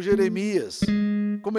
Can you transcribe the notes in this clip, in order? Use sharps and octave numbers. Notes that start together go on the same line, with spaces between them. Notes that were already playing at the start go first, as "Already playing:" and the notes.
A3
G3
G#3